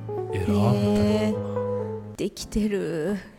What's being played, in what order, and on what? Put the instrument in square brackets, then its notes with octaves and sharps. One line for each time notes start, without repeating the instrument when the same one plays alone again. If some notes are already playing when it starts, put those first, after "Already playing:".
Already playing: [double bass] A2
[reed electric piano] G#4
F#4
A4
G#4
[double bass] G#2
[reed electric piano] G#4
A4
[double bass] G#2 [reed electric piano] B4
[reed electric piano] B4
A4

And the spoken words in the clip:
えらーみたいな。へえできてる。